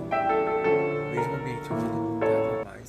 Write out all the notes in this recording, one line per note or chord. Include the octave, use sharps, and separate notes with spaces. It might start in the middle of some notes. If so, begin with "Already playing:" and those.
Already playing: E3 G3 D4
E5 G5
A4
A4
D3 F3 C#4 A4
A#4
A2 E3 A#3
A4 C#5